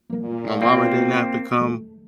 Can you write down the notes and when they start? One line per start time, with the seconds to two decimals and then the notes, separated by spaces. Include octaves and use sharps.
0.21 A#2
0.62 A#3 C4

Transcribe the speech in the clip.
My mama didn't have to come.